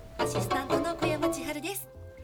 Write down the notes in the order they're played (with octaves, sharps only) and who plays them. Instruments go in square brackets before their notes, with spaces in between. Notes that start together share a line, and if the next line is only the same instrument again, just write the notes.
[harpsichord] F2 B2 D4 A#5
A#1 A#2 F#3
C4 F#4 C5 C#5
E2 C#3 E4 C5 D#5
B1 F3 F#3 C#5 F5
E4 C#5